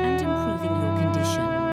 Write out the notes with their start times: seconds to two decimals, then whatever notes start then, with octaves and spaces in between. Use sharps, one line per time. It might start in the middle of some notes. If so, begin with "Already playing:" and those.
Already playing: E2 B2 F#4
0.25 E4
0.63 G2 E3 E4
1.38 D2 C3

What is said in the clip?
and improving your condition.